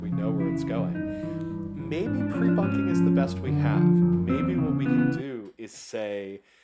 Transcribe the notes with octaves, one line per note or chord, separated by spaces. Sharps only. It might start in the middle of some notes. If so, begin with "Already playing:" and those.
Already playing: F2
C#3
E3 E4
F2
G2 D#4
E3
G2
E3
G#2 D4
D4
F3 C#4
D4
G#2 C#4
F3
F#2
D3
F3
F#2
E2 C4
C#3
E3 B3